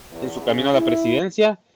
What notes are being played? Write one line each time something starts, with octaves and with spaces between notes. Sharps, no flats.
E2
C#3
E4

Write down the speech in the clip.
en su camino a la presidencia.